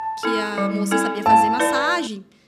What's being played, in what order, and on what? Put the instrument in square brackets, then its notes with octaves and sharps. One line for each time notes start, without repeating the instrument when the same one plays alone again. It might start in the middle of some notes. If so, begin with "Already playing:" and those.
Already playing: [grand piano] A5
[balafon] C4 E4 A4
G3
C4 E4 A4
[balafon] A3 [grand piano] A5
[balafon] E4 B4 D5